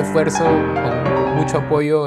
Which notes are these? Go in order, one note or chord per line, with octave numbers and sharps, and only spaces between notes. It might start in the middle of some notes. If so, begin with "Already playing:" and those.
Already playing: G1 G2 G3
G#5
F1 F2 C3 D#3 G5
F5
D#5
C2 C3 G3 C#5
A#5
G#5
G5